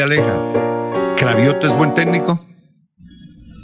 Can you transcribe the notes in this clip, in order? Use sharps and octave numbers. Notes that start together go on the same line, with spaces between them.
A#2 A#3 D4 A#4 C#5
A#2 A#3 D4 A#4 C#5
F#3 C#4 G4 C#5
F#3 C#4 G4 C#5
F#3 A#3 D4 F#4
F#3 A#3 D4 F#4